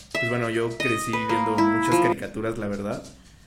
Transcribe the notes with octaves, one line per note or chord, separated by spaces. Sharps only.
E5
D#5
B4
A#3
E4
F3